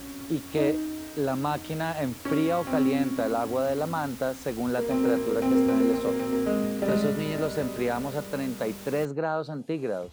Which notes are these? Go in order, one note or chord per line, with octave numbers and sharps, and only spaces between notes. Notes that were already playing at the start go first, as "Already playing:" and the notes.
Already playing: C#4
D#4
C#4
C4
A#3
C4
A#3
C4
A#3
C4
A#3
C4
A#3
C4
A#3
C4
A#3
G#3
G3
G#3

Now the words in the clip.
y que la máquina enfría o calienta el agua de la manta según la temperatura que está en el esófago. Entonces esos niños los enfriamos a 33 grados centígrados.